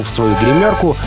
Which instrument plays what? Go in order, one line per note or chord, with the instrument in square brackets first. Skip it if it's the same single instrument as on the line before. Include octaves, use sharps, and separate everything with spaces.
[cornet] A4 [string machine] C#5 G5